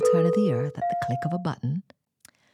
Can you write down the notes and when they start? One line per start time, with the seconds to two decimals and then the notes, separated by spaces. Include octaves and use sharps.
0.01 A4 B4 D#6
0.82 F5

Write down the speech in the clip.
turn of the earth at the click of a button.